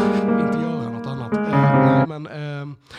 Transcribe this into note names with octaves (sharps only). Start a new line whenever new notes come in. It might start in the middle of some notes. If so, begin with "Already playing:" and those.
Already playing: G3 G#3 A#3
A#3
G#3
C#3
C#3
C3